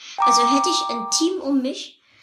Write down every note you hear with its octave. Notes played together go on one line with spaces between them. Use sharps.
G5 A#5 D6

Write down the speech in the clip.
Also hätte ich ein Team um mich,